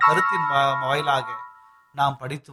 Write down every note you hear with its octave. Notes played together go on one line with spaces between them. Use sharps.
A5 B5 C#6 E6 F6 A#6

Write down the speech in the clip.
கருத்தின் வாயிலாக நாம் படித்து